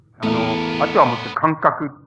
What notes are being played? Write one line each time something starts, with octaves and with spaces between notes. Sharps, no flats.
E2 A3 B3 A#4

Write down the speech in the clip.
あの、あとはもう一つ感覚っ